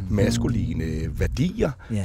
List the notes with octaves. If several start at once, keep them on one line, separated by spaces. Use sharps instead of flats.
B1 A#2 A#3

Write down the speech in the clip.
maskuline værdier, Ja.